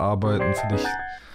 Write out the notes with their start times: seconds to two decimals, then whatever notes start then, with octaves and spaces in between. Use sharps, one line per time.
0.24 C3
0.39 G4 C5 D5 C6 G#6 C7
0.56 D#5 E5 G5 A5
0.71 B3 C#4 D#4 G#4 B4
0.84 F#5 G#5 A#5 F#6 G6 A6
0.99 F#5 G#6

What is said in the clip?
Arbeiten für dich